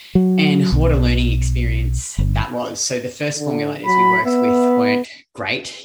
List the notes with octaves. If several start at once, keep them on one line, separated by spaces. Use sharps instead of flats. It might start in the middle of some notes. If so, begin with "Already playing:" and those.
F#3
B1
G1
D3
F#3 B5
B3 E5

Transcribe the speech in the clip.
and what a learning experience that was. So the first formulators we worked with weren't great.